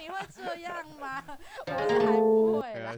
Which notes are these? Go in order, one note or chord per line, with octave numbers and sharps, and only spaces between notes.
F3
G#3
A#3
A3